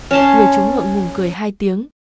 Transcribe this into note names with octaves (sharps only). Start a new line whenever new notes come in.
C#4 A5 C6